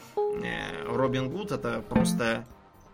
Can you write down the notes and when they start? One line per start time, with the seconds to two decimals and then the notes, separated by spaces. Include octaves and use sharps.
0.17 G#4
1.96 F3 A3